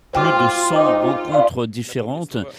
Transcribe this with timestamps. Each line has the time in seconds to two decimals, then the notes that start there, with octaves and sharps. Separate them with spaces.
0.13 F4 C5 G5 D6
0.73 D#4 C5 D#5 G5 D6
1.02 F4
1.32 D5 F5 C6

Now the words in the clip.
plus de 100 rencontres différentes.